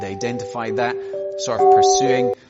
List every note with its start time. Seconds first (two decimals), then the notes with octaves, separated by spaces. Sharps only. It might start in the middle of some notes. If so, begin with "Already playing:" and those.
Already playing: G4 G5
0.21 B4
0.67 G4
1.13 D5
1.59 G4 F#5
2.06 B4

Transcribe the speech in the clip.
They identified that, sort of pursuing